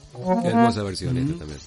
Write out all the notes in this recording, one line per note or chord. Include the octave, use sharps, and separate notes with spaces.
B2
F#3
A#3
F3
A#3